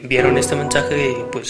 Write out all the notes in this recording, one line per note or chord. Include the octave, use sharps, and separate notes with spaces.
F#2 D#3 B3 F#4
B4
F#4
B4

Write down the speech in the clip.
enviaron este mensaje, pues